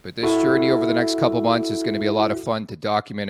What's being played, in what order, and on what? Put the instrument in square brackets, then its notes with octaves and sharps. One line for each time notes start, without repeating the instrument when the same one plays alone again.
[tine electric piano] E4 F#4 A4 E5